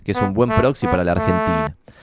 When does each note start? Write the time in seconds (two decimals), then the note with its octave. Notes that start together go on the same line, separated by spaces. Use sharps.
0.15 B3
0.49 A3
0.83 B3
1.18 A3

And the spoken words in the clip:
que es un buen proxy para la Argentina.